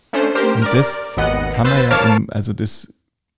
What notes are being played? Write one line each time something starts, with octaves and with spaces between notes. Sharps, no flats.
A3 C#4 D4 C5
G4 A#4 C5
A#4 D5
G#1 D#2 B3 D#5 F#5
B1 B4 C5 E6 A6
A#4 C#5 F5 A5 D6 F6